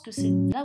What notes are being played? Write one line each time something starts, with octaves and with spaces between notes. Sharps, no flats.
A2 F#3 C#4